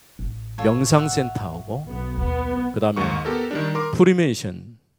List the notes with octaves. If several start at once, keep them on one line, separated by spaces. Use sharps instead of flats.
A1
F4 A4 C#5
C#5 E5 F#5
B1 B3
D#2 B3
D#2 G#2 C#6
B3 G4 A4 A#4
D#3 G3 D4
A#4 C6 D6